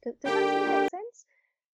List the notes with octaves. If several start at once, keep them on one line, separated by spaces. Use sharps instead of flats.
D3 G3 A#3 D#4 G4 G5
D3 G3 A#3 C#4